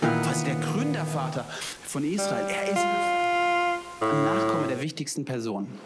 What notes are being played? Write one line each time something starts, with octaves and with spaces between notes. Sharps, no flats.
A#2 D#3 E3 A#3 B3
G3
F4
A2